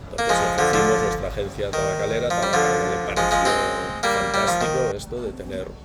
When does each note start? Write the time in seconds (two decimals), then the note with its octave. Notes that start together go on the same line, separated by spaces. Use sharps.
0.18 A#3
0.29 F3 G#3
0.58 D3 F3
0.73 D3 F3
1.73 D#3
2.30 F3
2.43 G3
2.53 D3 F3
3.17 F3 G#3
3.31 F3 G#3
3.45 G#3 C4
4.03 G3 A#3
4.34 G3
4.48 F3
4.61 D#3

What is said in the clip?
Entonces ofrecimos nuestra agencia Tabacalera, Tabacalera le pareció fantástico esto de tener